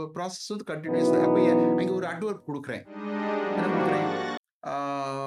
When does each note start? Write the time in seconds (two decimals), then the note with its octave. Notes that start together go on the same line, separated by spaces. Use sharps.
0.86 F#2 B2 E3 B3 D#4 E4
2.83 G3 G#3 D4 D#4 D#5
3.36 G#2 F3 G3 A#3 D4 F#4
3.84 C#6 F#6 A6 A#6